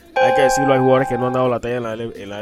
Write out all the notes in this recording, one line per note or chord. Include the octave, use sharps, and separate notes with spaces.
C5 G5 G#5